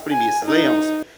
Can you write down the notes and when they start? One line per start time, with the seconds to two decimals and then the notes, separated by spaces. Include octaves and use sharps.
0.12 G#5
0.45 D#4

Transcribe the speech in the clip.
primícias. Leiamos.